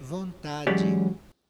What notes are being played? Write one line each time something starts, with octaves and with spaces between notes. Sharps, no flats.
E3 F#3 G#3 C#4 G4 D5